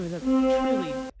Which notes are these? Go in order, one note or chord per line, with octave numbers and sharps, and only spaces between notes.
C4